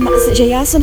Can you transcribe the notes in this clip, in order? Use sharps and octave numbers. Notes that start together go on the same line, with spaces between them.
F4
B4
A#4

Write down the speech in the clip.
že já jsem